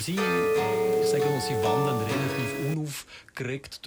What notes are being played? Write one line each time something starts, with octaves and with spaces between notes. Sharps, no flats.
A4 B4 D5 D#5 F5 G5
A2 F#3 G#3 C4
F#4 A4
F#3 D4
G2 C#3 G3 C#4 E4
B4 C#5 G#5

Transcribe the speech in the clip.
sie, ich sage mal, sie wandeln relativ unaufgeregt